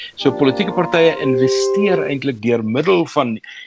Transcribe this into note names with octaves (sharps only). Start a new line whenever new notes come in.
A#1 A#2 F3 A#3 D4 G4
F4 A#4
G4 C5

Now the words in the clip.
So politieke partye investeer eintlik deur middel van